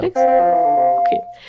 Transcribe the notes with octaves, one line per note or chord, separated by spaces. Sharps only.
C4 F5
C4
F3
E3
D3
C3